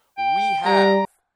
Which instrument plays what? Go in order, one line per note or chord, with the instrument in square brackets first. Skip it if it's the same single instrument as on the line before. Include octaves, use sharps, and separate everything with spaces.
[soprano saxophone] G5
[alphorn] G3 [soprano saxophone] A#5